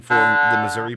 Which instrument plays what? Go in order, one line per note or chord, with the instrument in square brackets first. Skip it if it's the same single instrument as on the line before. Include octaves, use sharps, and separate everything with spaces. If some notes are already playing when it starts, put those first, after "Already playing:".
[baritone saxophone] D3